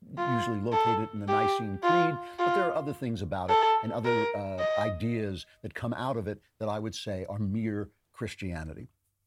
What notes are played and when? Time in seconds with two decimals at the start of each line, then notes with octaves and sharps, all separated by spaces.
0.18 F4
0.73 A4
1.28 G4
1.83 F4
2.39 F4
3.49 A4
4.05 A#4
4.59 D#5